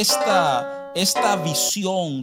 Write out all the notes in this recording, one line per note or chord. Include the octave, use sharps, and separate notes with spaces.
C4 D4
D4
C#4
D3 F#3 B3